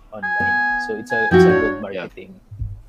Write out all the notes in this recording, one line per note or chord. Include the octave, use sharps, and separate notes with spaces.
G#5
B3
G#5
F3 E4 F#4 G5
D4 C#5